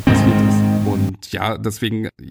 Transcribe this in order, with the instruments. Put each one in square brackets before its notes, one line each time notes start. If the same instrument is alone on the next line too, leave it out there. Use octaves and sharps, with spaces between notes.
[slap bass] G#2 D#3 C4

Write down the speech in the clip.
passiert ist. Und ja, deswegen